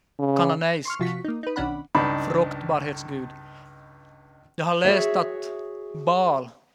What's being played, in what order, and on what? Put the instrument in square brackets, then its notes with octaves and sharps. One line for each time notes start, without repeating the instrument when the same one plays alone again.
[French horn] C#3
[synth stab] C6 C#6 F6
C3 F3 F4 F#4 C#6 B6
A#3 D#4
D#4 B4
B1 D#3 C#4 D4 F#5 B5
[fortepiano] C#2 G2 D4 D#4 B5
[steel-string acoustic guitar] F#4 G#4 C#5 E5